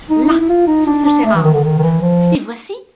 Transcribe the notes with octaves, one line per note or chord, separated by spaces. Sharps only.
D#4
D#4
E4
E4
F4
D#4
D4
D4
A3
E3
D#3
D3
D#3
D#3
E3
F3